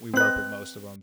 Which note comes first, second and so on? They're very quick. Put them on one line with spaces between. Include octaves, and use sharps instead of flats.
C4 B4 D#5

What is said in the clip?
We work with most of them.